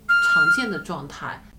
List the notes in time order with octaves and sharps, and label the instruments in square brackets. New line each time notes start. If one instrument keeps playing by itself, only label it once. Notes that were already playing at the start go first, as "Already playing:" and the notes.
[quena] F6